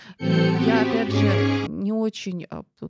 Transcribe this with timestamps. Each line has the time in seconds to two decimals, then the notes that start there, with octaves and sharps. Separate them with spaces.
0.17 A2 E3 C4 A4 G6 C#7
0.50 B3 C4 F#4 G4
1.06 G#2 C#4 G#4 C#6 D6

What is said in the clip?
И я, опять же, не очень а,